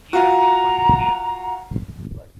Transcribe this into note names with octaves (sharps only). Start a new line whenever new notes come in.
F4 F#4 A#5